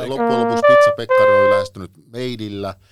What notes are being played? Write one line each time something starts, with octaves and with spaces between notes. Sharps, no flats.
A#3
D5
C5